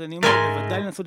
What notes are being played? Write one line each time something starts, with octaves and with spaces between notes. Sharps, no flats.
G#2 G#3 A3 A#4 G#5 C6